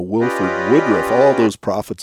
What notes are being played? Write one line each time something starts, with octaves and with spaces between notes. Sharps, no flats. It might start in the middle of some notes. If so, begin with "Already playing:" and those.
C#4 F4 G4 B4 D5 D#5